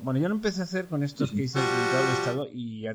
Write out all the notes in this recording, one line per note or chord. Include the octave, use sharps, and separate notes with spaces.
F3 G3 F#4